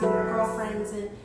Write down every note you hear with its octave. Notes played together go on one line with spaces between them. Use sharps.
F#3 F#4 A4 B4 E5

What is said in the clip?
and their Yes. girlfriends and